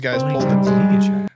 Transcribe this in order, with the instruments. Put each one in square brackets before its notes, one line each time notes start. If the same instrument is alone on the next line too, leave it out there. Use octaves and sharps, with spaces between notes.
[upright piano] C4
[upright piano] G#2 [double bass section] G3
[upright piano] G#3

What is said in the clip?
guys pulled. How many times the. did he get shot?